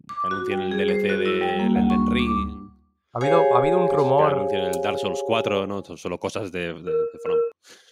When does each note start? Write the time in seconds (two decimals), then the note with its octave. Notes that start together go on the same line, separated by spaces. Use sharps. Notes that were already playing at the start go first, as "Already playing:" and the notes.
0.09 D6
0.31 F#4
0.51 G3
0.71 G#4
0.88 C5
1.10 F#4
1.26 E4
1.41 G3
1.59 A#3
1.76 D2
1.90 C#6
2.19 D6
3.21 G4 G#4 C5 C#5 F5 G#5
6.87 A#4
7.26 A#4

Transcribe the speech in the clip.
que anuncien el DLC del Elden Ring, Ha habido, ha habido un que, que rumor. anuncien el Dark Souls 4, ¿no? Son solo cosas de, de- de From.